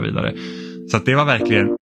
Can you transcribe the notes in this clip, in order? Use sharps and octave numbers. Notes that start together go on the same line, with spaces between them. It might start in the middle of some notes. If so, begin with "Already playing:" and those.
Already playing: C#3 F3 A3 C#4
F#3 B3 E4 A4
B3 D4 F4 A#4 D5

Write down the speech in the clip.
vidare. Så att det var verkligen,